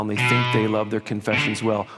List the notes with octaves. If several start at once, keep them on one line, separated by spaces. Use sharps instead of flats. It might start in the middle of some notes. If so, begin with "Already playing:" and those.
B2
B2
D3